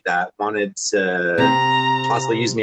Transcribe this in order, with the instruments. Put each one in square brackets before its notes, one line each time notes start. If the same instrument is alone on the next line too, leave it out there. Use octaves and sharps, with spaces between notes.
[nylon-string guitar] C3 C4 [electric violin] A#5